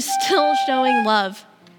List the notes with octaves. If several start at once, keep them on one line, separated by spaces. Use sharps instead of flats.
G5
G#5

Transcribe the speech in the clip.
still showing love?